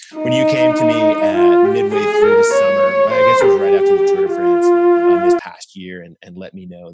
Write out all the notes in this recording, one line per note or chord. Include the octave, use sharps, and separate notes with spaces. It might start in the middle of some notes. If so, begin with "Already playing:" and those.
D#4
F4
G4
G#4
A#4
C#5
C5
G4
F4